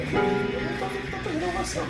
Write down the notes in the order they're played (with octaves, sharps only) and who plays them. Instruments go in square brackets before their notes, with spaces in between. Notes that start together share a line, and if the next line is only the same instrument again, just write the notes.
[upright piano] G3 B3 G#4 F6